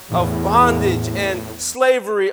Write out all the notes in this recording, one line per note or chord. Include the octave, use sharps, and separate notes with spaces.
E2 A2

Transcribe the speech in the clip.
of bondage and slavery